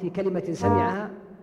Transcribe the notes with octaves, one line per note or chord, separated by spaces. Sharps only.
G2 A#3